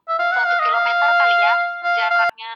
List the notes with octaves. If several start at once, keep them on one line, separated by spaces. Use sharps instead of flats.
E5
F5
F#5
F5
D#5
F5
F5
F5